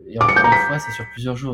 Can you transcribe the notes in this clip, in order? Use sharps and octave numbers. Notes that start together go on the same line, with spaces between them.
D6
C#7
G6
A#5
B6